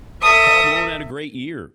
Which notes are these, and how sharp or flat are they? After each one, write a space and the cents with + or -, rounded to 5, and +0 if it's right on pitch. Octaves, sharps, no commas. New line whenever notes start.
A4 +40 E5 +0 D#6 +0